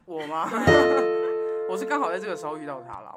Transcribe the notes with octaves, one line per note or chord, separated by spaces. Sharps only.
F4 A4 D#5